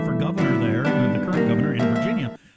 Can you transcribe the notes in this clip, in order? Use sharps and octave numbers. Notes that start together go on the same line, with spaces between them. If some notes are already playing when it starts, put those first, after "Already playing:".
Already playing: G2 E3 A3 E5
G2 D3 F#3 B3 E4
G#2 D#3 G3 B3 D4
G#2 D#3 G3 A#3
G#2 F3 A#3 E5
E5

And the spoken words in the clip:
for governor there, the current governor in Virginia,